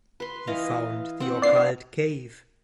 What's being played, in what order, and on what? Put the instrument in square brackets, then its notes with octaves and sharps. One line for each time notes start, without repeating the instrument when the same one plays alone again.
[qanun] B4 C6
E3 D#5 F5
C4 F#5
[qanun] B3 D4 F5 [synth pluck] D5 C7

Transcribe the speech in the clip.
he found the occult cave,